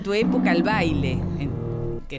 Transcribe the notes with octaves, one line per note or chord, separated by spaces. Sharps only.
F#3 B3 C4 D4
F#1 D3 F3
D#2 A#2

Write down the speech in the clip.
tu época el baile? Que